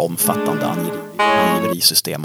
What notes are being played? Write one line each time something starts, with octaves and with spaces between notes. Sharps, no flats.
G#3 A3 D4
G#3 A3 E4 C#5